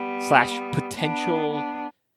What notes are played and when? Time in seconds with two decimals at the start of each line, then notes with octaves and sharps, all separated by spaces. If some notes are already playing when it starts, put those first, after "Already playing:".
Already playing: G3 B3
0.96 B3 D4
1.53 B3 D4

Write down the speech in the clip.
slash potential